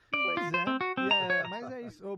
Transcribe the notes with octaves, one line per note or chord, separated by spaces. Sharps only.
D5
F4
C5
C4
F#4
C4
A#5
C#5
A#5